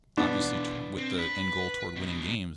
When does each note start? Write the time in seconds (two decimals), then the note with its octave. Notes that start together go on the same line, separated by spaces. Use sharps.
0.17 B2 E3 B3 D4
0.98 C4
1.18 B4
1.96 E2 B2